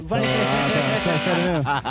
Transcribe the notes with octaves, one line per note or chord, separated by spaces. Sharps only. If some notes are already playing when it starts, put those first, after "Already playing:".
G3 B3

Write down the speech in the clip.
Vai. Tá bom, ah, tá, sério, sério mesmo?